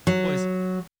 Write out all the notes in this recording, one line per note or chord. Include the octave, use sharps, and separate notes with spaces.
F#3